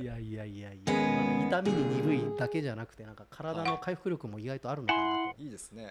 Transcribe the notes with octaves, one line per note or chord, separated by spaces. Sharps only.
D#2 G#3 B3 C#4 G#4
A#2 D3 G3 G#4
F#5 C#6
E4 F#5 G#5 C6